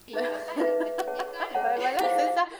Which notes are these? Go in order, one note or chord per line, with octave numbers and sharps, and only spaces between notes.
D#4 G#4 B4 E5
D#4 G#4 B4 E5
G#4 C#5 F#5 A5
G#4 C#5 F#5 A5
E4 G#4 C5 F5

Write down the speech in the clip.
Et papa, il n'a pas fait d'école. voilà, c'est ça.